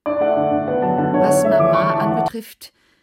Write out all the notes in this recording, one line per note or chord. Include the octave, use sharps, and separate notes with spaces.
D4 D5
A3 F#5
D3
D3
B3 F#5
F#3 A5
D3 F#5
D3 C#5
D4 C#5
A3 E5
E3 D6
E3 C#6
A3 A5
F#5
E3
F#5